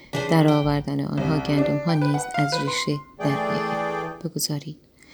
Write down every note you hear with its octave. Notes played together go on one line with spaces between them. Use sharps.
C#3 E3 D4 G#4 C5 B6
G5
G#1
C2
D4
G5
B4
F#5
F5
B4
C6
E3 A3 G#4 D5 G5